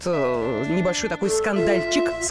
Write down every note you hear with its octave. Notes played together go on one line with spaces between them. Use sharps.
E5
D4
A4
F4 E5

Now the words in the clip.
э, небольшой такой скандальчик с